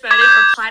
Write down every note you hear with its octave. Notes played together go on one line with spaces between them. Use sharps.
D6 G#6
G6
D6 G#6